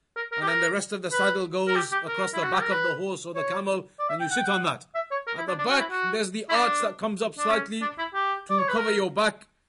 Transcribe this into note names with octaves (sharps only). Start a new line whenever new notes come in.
A#4
A#4
G4
A#4
B4
A#4
G4
G4
A#4
E4
F#4
G4
A#4
B4
C#5
D5
E5
G5
F#5
G5
F#5
E5
C#5
A#4
E4
D4
D4
F#4
E4
F#4
E4
D4
D4
C#4
D4
E4
G4
D5
C#5
B4
A#4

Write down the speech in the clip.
And then the rest of the saddle goes across the back of the horse or the camel and you sit on that. At the back, there's the arch that comes up slightly to cover your back